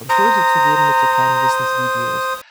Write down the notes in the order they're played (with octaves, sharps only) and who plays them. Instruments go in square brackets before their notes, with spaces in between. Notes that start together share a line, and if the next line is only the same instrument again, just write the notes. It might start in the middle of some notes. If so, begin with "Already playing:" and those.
[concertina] C5 D#6 [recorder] A#5